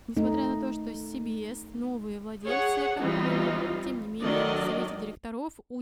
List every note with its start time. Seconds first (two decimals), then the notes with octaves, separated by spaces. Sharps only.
0.17 A3 D#4
2.44 G#4 C#5 F#5
3.01 E3 G3 C4 D#4 F4
4.21 D#3 F#3 A3 D4 D5 D#5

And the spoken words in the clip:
Несмотря на то, что CBS новые владельцы компании, тем не менее, в совете директоров у